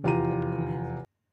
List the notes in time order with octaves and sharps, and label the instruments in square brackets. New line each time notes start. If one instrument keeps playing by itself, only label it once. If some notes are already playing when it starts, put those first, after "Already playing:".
[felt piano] F1 E2 F4 G4 A#5 D#7